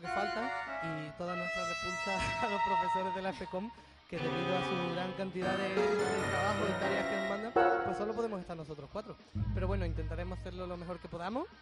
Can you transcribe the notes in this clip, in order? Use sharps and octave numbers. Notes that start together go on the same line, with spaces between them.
F4 F#4 F5 F#5 C6 F#6
D5 F5 F#5 A#5
C#4 E5
E5
A#5
C#3 B3 C4 G4
A1 A#2 D#3 B3 D5 G6
G3 A3 G#4 F5 A#5
F#2 A#2 G3 B3 F#4 A4 A6
C2 G2 D5 D#5 A#6
E3 F#3 D#4
C#4 F4 G4 C5 E5
F4 A#4 C#5 F#5 E6
A#1 G#2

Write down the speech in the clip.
que faltan y toda nuestra repulsa a los profesores de la FECOM que debido a su gran cantidad de, de trabajo y tareas que nos mandan, pues solo podemos estar nosotros cuatro. Pero bueno, intentaremos hacerlo lo mejor que podamos,